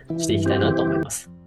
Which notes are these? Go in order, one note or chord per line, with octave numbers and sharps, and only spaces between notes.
E3
G2
C4 G4
E3